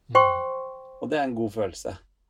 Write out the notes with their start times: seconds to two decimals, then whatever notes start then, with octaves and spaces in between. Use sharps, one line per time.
0.15 C5 G5 C6 C#6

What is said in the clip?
Mm. Og det er en god følelse.